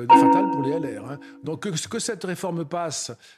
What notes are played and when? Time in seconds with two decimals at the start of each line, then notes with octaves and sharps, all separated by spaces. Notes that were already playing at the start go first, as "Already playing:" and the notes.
0.10 C#4 E4 B4 A#5